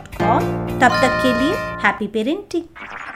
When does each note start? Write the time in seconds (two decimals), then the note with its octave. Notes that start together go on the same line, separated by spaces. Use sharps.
0.20 A#1 F3 A#3
0.90 D#5 C6 F6 A6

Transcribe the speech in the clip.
तब तक के लिए हैप्पी पेरेंटिंग